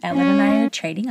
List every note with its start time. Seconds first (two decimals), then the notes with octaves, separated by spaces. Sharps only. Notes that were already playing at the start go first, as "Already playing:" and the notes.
0.13 C#4